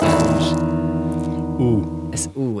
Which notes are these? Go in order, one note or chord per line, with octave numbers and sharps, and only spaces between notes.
E2 D#3 E4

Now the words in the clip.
du bekommst. U. Ein U.